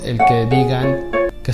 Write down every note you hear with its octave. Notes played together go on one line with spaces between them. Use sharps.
C#4 F#5
G#4 F#5
F4 C#5
F4 C#5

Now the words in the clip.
el que digan que